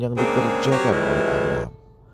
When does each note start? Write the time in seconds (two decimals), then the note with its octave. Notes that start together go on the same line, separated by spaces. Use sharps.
0.17 C#3 G#3 A#3 C4 D4 G#4
0.71 F#3 C4 G4 A#4 C#5
0.91 F2 A2 E3 G3 G#3 E4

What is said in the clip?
yang dikerjakan oleh Abraham.